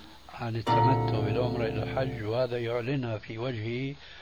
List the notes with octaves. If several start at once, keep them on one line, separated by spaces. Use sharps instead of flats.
C2 A#2 D3 D5 A#5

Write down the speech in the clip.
عن التمتع بالعمرة إلى الحج وهذا يعلنها في وجهه